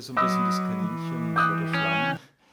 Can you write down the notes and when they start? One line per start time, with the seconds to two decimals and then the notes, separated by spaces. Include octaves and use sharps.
0.17 F#3 B4 D#5 D6 E6
0.89 E3
1.36 G5 D6 D#6 F#6
1.74 C#4